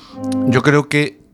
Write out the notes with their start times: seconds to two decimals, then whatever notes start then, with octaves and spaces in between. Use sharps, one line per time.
0.12 G#2 C4